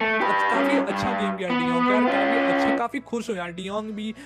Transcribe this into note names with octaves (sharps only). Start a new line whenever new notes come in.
A3
G4 B4
G3 C#4
G2
B3
C#4 F4